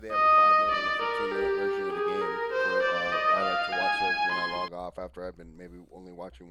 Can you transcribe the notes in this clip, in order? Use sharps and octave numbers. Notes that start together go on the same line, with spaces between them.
D#5
D5
A#4
G4
G#4
A#4
C5
D5
D#5
F5
G#5
C6